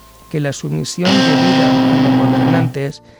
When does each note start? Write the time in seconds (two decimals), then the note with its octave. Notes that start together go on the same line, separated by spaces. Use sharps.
1.06 B1 C4